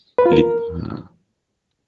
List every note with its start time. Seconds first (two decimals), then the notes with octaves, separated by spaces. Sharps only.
0.18 B4
0.26 F4
0.33 A#4